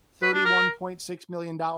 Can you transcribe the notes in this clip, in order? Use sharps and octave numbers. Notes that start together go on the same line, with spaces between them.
B4
D4
A#4